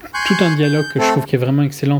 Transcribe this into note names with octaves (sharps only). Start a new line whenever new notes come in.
G#5 C6 C#6 F#6 G6
G6
A3 C4 A4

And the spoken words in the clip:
tout un dialogue que je trouve qui est vraiment excellent.